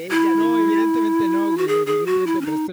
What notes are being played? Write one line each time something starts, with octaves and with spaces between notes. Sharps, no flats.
E4
F#4
G#4
G#4
F#4
E4
C#4
D#4